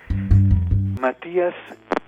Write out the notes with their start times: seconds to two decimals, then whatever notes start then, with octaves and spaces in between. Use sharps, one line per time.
0.10 G2
0.31 G2
0.51 F2
0.71 G2